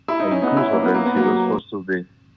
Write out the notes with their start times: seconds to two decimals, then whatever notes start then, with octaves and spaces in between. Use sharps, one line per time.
0.08 E4
0.20 D#4
0.31 C#4
0.42 B3 D#4
0.56 C#4 E4
0.72 A#3
0.84 B3
0.94 A#3
1.05 B3
1.16 F#3 A#3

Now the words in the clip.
e incluso reducir los costos de,